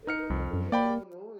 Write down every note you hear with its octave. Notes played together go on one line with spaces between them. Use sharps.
D#4 F6 C#7
C2 F2
F#2
A#3 D5 G5 B5